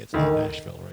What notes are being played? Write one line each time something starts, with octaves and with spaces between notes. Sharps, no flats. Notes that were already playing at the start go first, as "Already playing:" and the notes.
D2 D#3